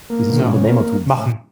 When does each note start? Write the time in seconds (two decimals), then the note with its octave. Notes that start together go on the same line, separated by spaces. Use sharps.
0.10 A#3
0.29 B2
0.47 C#4
0.66 A#3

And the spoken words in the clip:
dieses ja. Unternehmertum. Machen.